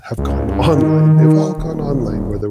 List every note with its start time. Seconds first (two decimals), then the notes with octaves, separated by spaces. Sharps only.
0.18 C#2
0.48 G2
0.75 D#3
1.16 D#3
1.58 D#1